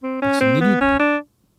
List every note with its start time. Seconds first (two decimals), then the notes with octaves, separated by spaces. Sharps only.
0.03 C4
0.22 C#4
0.41 C4
0.61 B3
0.81 C#4
0.99 D4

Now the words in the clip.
Personne n'est dupe.